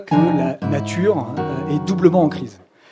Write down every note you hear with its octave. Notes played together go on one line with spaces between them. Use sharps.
F2 C3 F3 D4 D#4 G#5
G#2 E4
F#2 D#3 F#4